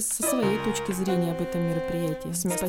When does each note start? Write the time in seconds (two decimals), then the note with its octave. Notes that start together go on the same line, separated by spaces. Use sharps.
0.23 E4 D5 D#5
0.42 C#2 A#4
1.08 C4 F#4
2.50 D#4 A#4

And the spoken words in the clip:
со своей точки зрения об этом мероприятии. С места